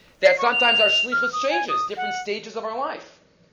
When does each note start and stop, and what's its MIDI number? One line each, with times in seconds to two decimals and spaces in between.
0.23 0.36 96
0.38 0.48 85
0.51 1.05 101
1.12 1.29 89
1.33 1.48 87
1.50 1.64 80
1.69 1.86 87
1.97 2.21 78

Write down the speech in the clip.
That sometimes our shlichus changes, different stages of our life.